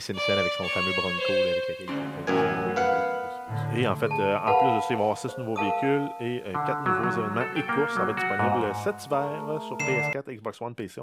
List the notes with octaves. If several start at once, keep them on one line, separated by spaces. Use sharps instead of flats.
D5
C#5
C5
D2 C#4 C6
A1 F#2 B3 A#4 G#5
B4 F5 F#5
A2 D3
A4 A5
A#4 B4 F5 F#5 A5 B5
C5
A#4 F5 A5 D#6
D3
F#3
F#3
A4
G5
A#3
F#3
F#4
G#2
A3 G#4 A#4
D3 C7 E7